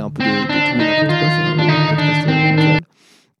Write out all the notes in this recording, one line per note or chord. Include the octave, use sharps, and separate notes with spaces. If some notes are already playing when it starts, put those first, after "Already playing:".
Already playing: D3
C4
D4
D#4
D3
D#3 F4
D#3
D4
D3 D#4
D4
D#3 C4
D#3
D#3 D4